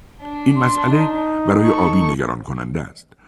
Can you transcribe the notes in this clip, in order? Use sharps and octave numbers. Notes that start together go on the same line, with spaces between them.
D4
C6
D#4
A4 C#6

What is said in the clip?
این مسئله برای آبی نگران کننده است